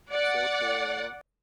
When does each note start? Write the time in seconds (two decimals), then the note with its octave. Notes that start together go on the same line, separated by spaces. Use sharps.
0.12 D5 F#5